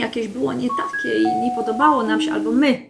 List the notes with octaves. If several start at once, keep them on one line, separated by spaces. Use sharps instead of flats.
C#6
G#6
F#5
C6
D#4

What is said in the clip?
jakieś było nie takie i nie podobało nam się, albo my,